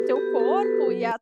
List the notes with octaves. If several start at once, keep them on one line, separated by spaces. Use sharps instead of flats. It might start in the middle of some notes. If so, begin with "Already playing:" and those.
Already playing: B3 F#4 G4 A4 B4
B3 G4
A4
F#4
B4
F#3